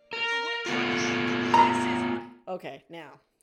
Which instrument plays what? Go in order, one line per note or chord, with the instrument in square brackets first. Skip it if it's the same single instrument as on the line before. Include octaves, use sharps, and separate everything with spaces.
[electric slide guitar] A#4
A3 B3 F4
[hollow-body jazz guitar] A#5